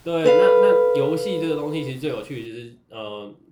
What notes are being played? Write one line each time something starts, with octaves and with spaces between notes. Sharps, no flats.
A4 B4 F5